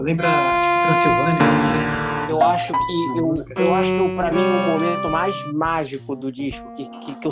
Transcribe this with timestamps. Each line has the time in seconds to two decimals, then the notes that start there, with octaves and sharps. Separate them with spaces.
0.20 F4
1.39 D#2 D3 A#3
2.41 F5
2.74 B5
3.55 F#3
4.32 G3 C#5
4.79 D5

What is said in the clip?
lembra, tipo, Transilvânia, né? Eu acho que Na eu, música. eu acho que para mim o momento mais mágico do disco, que, que, que eu